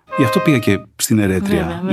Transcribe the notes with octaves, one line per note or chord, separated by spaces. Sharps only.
C5 D#5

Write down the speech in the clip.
Γι' αυτό πήγα και στην Ερέτρια Βέβαια, βέβαια.